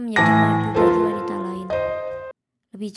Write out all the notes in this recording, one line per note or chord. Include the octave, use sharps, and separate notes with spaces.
A2 E3 G#5 A5 D6 A#6
F3 B3 F4 A4 A#4 C5
F4
C5 D#5